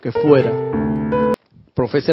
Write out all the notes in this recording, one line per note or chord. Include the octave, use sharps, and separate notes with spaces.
A#4
C3 A4
D2
B4
A3